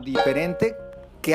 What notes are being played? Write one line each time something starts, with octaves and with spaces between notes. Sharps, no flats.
A#4 C#5 G5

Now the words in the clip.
diferente que